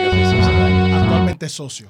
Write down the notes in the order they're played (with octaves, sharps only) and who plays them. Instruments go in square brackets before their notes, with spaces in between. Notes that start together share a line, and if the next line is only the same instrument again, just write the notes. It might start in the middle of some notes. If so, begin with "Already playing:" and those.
Already playing: [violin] F#4
[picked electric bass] F#2
A2
F#2
E2
F#2
F#2
A2
F#2